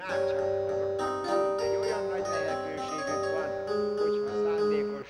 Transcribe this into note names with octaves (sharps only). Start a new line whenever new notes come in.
G2 C#4
G2
G2
C4 D#4
F4
G3 D#4
G2 A#4
A#4
G2 C5
G2
D#5
C#5
C4
C4
D#5
C#5
G2 D#5
C#5
G2
G#3
G#3
G#2
G#3